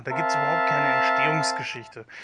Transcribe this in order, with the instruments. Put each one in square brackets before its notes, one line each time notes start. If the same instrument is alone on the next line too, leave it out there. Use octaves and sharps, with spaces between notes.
[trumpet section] C4 A#4 E5 F5 A5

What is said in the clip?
Da gibt's überhaupt keine Entstehungsgeschichte.